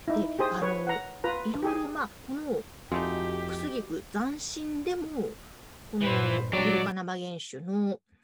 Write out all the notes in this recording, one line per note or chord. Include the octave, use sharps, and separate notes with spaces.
D#4 E4
G4 G#4 C5 D#6
B4 C#5
F#5 A#5
F4 B4 A#5
G4 G#4 G#5
F2 G#3 A3 D#4 F#4 G4
G2 A#2 E3 B4 C5
A#2 F#3 G#3 D4 D5